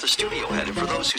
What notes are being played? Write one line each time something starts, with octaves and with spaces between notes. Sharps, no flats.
G#4
A#4
C#2
F3
C#4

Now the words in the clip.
the studio head. And for those who